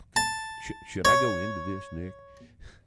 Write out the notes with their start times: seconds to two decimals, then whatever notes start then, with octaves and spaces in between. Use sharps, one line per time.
0.16 A5
1.05 C#5